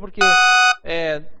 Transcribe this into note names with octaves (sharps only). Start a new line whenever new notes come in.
F#5 D#6